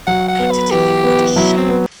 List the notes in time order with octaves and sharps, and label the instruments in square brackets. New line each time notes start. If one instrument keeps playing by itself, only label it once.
[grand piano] F#3 [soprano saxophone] F#5
[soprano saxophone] F#5
[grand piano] B3
[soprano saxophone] B4
[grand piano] E3 [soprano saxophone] G4
[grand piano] B3
[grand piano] F#3 [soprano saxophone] E4
[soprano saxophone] C4
[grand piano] B3